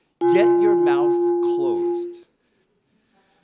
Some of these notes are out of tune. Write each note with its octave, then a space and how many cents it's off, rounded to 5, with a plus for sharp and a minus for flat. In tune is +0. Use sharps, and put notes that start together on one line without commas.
F4 +0 G#5 +0